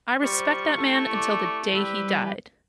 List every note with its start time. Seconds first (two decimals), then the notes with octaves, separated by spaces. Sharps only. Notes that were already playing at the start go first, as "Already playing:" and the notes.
0.22 G3 F4 C5 C#6 D6 A#6
0.77 A3 C4 E4 G4
1.13 D5
1.73 G3 C4 G4 B4 E6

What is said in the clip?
I respect that man until the day he died.